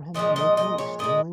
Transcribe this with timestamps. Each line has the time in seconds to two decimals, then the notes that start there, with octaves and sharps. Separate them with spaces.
0.14 A#2 F3 G#3 D#5
0.36 D#5
0.57 D#5
0.78 C#5
0.99 A#2 G#3 D#5